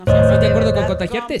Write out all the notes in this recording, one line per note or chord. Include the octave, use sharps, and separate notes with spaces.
F1 D#2 A2 C5 C#5 D#5